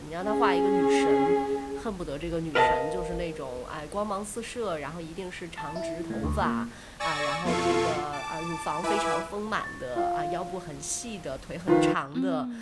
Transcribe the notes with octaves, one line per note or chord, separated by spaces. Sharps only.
C#4 G#4
A#4 B4 D#5 F5 A5
A5
E4
A2
D2
A#2
D5 G#5 C#6 E6 A6 A#6
F2 B2 F4 A4 C#6
A5 D6
E4 B4 E5 G#5 D6 E6
C#6 A6
F4 F5
D#3 F3 F4 B4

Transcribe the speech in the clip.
你让她画一个女神，恨不得这个女神就是那种哎光芒四射，然后一定是长直头发啊，然后这个啊乳房非常丰满的啊，腰部很细的，腿很长的，